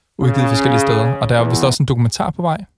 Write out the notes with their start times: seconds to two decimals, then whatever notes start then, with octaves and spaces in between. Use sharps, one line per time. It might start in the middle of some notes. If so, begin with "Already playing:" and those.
0.22 C#3
1.37 E2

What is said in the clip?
udgivet forskellige steder. Og der er vist også en dokumentar på vej.